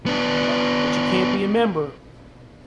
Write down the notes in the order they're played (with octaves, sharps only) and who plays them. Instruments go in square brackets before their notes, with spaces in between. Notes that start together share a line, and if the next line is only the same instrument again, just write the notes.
[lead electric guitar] B3 D4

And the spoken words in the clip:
but, but you can't be a member.